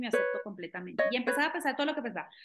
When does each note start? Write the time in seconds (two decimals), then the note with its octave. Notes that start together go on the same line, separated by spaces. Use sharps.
0.13 B4 C#5
0.98 C#5 D#5
1.27 B4 C#5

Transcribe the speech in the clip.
me acepto completamente. Y empezaba a pensar todo lo que pensaba.